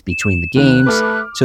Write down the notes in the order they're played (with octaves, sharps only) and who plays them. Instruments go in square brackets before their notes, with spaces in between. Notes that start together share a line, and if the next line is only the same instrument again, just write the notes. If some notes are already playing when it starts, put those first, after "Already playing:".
[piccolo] E7
[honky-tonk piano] D#2 [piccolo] F#6
[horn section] A3 B4 [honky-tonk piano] D6 F6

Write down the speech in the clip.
between the games. So